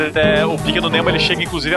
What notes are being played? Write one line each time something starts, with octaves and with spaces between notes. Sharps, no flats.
C3 E3 G#3
D#3
G3 A3 C4 D#4
B2 G#3 B3 D4 A#5 B5
D#3 G#3 D#4 A#4 G5 A#5
E2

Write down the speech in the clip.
é, o Pequeno Nemo ele chega inclusive